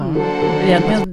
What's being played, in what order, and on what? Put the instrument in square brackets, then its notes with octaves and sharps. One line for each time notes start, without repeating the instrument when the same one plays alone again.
[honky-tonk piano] D3 F#3 [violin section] A#3 D4 A4 C5 F#5
[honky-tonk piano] D3 F#3
D#3 G3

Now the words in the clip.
Mm. Mm. Egentligen,